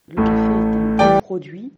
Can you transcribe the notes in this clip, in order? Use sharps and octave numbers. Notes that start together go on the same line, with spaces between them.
A1 A2 A3
E3 G3 D5 G5